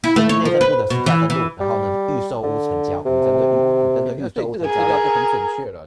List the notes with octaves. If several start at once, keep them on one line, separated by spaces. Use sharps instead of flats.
E4
A3
C#5
F3
B4
B2
E3
E3
G3
D3
C3
G#4 A#4